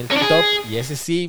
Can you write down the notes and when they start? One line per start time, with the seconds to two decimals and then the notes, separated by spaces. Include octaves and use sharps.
0.12 C#4
0.17 D4
0.22 G#4